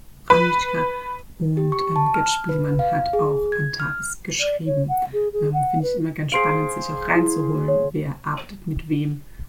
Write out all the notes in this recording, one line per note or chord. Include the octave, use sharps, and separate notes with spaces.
B4
G4
C#6
A5
F6
B4
F5
G#4
G#6
F6
D5
C#5
F#5
G#4
G#4
F#5
B4
G#4 C5 F5 C7 D7
E4
C#5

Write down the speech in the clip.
Ranitschka. Und ähm, Gerd Spielmann hat auch Antares geschrieben. Ähm, Finde ich immer ganz spannend, sich auch reinzuholen, wer arbeitet mit wem